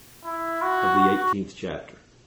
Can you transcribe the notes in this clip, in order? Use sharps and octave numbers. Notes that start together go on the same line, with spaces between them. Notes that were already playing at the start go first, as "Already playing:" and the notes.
E4
F#4
F#4